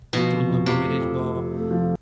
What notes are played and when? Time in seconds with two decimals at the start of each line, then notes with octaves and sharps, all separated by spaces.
0.13 B2 F3
0.31 C3
0.48 F2
0.65 C3 F3
0.83 A3
1.01 F2
1.19 A3
1.36 F2
1.54 A3
1.71 F3